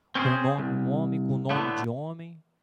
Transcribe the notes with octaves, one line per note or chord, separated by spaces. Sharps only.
C4 C#4 E4 G4 G#4 C5
C2
A2 D3 A3 B3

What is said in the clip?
Com um homem com o nome de homem,